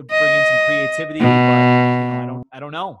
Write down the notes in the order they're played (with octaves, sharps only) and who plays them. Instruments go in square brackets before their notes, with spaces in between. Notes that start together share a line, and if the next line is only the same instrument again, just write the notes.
[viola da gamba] D#5
B2